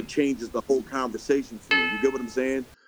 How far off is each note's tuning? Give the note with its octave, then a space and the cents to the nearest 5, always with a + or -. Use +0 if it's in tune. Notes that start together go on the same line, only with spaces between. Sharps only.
A4 -30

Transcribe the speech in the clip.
it changes the whole conversation for me. You get what I'm saying?